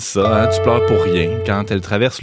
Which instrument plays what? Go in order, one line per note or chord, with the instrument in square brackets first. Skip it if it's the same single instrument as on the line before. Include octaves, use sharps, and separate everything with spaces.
[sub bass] F#2 [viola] A4 [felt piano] E5 D6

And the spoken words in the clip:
ça, hein, tu pleures pour rien, quand elles traversent